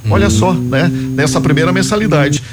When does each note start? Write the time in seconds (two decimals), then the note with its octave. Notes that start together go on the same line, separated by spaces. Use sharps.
0.12 A2
0.44 B2
0.76 C3
2.03 D3